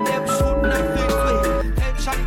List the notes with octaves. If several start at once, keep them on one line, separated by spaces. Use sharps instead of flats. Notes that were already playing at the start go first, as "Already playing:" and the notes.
Already playing: D#3 G#3 C#4 B5
D#3
C#4 E6
D#3
G#3 F#6
D#3
C#4 D#6
C#6
D#3 D#6
G#3